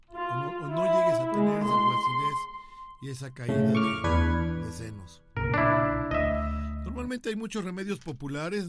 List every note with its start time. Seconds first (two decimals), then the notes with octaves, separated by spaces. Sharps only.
0.14 F4
0.70 E4
1.34 G#3
1.67 C6
3.49 A2 C#3 A3
3.75 C#6 D6 F6
4.04 E2 D4 B4 G#6
5.37 B1 A#2 C#3 A#4
5.54 D4 E4
6.11 D2 D#5 E5